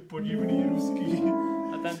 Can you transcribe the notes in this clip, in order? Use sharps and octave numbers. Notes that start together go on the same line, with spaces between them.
G#3
A3
C4
C#4
D4
E4
F4
E4